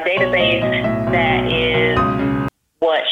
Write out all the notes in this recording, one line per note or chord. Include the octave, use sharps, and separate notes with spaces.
B1 C#5
A2 D#5
B1 D#5
A2 E5
B1
B1
B1
B1
C#2 D#6
C#3